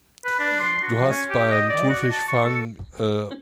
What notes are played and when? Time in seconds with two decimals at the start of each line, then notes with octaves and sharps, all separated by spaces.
0.24 B4
0.39 D4
0.59 C6
0.83 F#4
1.10 C#4
1.30 G4
1.50 D#5
1.69 D5
1.90 F#4
2.11 A5
2.28 C#6
2.45 A4